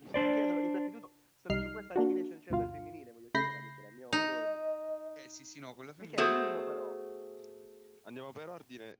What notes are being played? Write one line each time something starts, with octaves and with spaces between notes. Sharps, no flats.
D4 C5 D5
C2 G3 D#4 F6 C7
A#3 D4 F#4
D2 G2 B2 F4 F5
C#3 A3 B5 G6 A#6 C7
D#4 D#5
A3 B3 F#4 G#4 C5